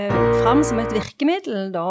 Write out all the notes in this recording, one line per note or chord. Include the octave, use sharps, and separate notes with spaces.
A#1 A#2 A#3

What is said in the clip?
fram som et virkemiddel, da.